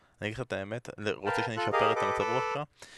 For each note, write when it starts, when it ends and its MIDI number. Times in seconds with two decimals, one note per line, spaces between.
1.26 1.45 70
1.26 1.45 71
1.26 1.45 77
1.26 1.45 79
1.26 1.45 81
1.57 1.67 65
1.57 1.67 69
1.57 1.67 90
1.73 1.93 67
1.73 1.93 68
1.73 1.93 70
1.73 1.93 75
1.73 1.93 77
1.96 2.18 67
1.96 2.18 69
1.96 2.18 71
1.96 2.18 75
1.96 2.18 86
2.19 2.54 69
2.19 2.54 71
2.19 2.54 86
2.19 2.54 88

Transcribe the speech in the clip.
אני אגיד לך את האמת, רוצה שאני אשפר את המצב רוח שלך?